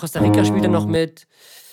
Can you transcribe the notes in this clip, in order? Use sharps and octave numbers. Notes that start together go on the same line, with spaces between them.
G#2